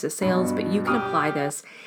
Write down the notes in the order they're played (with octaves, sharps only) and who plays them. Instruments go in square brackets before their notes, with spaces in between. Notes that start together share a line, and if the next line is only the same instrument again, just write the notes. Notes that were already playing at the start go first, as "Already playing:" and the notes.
[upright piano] G2 B2
[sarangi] G4 [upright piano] D#6 F6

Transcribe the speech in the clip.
to sales, but you can apply this